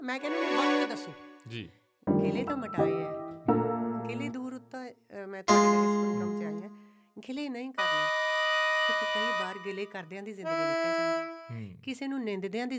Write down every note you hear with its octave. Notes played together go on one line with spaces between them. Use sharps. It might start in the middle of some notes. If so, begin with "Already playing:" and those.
D4 F#4 B4 C#5 C#6
F#2 D3 D#3 F3 G3 A3
E6
E3 G4 D#5
A#2 A3 A4 F5 A#5 E6
G#3 F4
D#5 B5 D6 D#6 F#6
E4